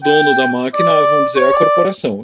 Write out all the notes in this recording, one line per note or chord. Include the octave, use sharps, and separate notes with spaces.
G5
D5
C#5
D5